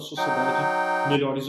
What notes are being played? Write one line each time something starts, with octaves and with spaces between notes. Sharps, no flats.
F#3 D#4 G5